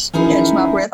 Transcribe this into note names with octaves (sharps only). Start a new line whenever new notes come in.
C#4 D#4 E4 G#4 A#4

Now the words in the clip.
catch my breath.